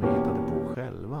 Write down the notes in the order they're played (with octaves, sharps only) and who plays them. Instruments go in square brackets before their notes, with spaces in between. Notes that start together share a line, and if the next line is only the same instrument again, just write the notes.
[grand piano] E2 B2 A#3 C#4 G4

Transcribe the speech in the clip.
vi hittade på själva.